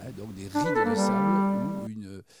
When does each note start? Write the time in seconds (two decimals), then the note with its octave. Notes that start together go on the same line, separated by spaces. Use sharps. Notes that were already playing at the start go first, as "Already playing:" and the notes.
0.54 D4
0.65 B4
0.75 A4
0.85 A#3
0.95 G3